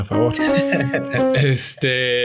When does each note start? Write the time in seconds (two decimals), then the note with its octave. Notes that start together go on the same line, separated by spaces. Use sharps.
0.13 D#4
0.39 D#4
0.47 C#4
1.18 C4